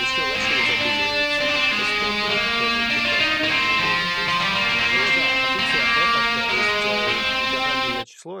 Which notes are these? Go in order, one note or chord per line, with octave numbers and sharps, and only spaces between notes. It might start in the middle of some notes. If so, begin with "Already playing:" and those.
Already playing: C4
G#3
A#3
C4
D#4
D4
D4
C4
D4
C4
G#3
A#3
D4
F4
D#4
A#3
C4
F3
F3
G3
A#3
A#3
C4
A#3
C4
A#3
C4
A#3
G#3
C4